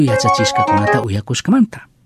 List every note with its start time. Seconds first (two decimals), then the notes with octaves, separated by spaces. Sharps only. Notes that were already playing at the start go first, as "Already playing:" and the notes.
0.07 C#4 C5
0.23 F#5 C#6
0.38 C#4 C5
0.52 F#5 C#6
0.67 C4 D#4
0.77 C#4
0.82 C4 G#4 D#5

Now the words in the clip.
yachachishkakunata uyakushkamanta.